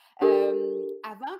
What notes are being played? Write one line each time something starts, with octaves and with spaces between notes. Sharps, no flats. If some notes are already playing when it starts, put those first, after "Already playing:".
D4 G4 A4 A#4